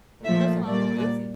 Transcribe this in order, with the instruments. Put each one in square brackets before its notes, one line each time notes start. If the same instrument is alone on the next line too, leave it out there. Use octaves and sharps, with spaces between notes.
[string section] A#2 F3 A3 E5
A#2 G3 A#3 D5